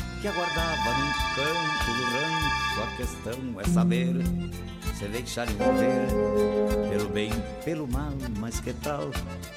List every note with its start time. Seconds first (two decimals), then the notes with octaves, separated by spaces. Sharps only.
0.21 A5 D6 G#6
3.67 F3
5.60 G#3 B3 C4 C5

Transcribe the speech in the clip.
que aguardava num canto do rancho. A questão é saber se deixar envolver pelo bem, pelo mal, mas que tal?